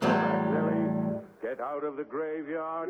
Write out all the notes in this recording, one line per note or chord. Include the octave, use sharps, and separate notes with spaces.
E2 A2 F#3 G3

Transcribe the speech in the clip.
Go back, Nellie. Get out of the graveyard.